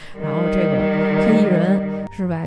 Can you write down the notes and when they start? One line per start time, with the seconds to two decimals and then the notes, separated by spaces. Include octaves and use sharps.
0.16 D#3 G3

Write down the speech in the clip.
然后这个黑衣人是吧？